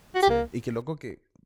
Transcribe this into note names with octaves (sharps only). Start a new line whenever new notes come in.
F#4
G4
A#3